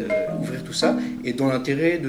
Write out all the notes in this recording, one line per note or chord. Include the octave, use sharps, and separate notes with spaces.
D#5
E3 G#3 D#4
G#3 B3 D#4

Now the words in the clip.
mhm. ouvrir tout ça et dans l'intérêt de